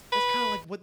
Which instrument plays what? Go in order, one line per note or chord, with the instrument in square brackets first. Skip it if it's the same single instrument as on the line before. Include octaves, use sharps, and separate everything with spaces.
[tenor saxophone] B4